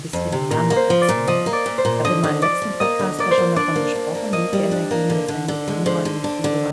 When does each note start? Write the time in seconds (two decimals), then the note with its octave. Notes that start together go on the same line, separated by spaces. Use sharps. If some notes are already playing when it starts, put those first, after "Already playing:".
0.13 F2
0.32 C3
0.51 A#2 A#4
0.70 A#3
0.76 C5
0.90 F3
1.02 D5
1.09 A#2
1.28 F3 D#5
1.46 A#3
1.53 D5
1.66 A#2
1.78 C5
1.85 A#2
2.05 D3 D#5
2.24 D3
2.42 F3 D5
2.62 F3
2.80 A#3 D#5
2.99 D3
3.19 A#3 D5
3.31 C5
3.38 A#3
3.56 D4 D5
3.76 A#3
3.95 D4
4.15 A#3
4.33 A#3 D#5
4.53 G3
4.71 D4
4.91 A#3
5.10 D3
5.28 D3
5.48 D3
5.68 G#3
5.86 D3 C5
6.05 D3
6.24 D4
6.44 D3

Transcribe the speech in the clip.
bisschen mehr noch erzählen. Ich habe in meinem letzten Podcast ja schon davon gesprochen, wie die Energien jetzt Ende Januar in den Februar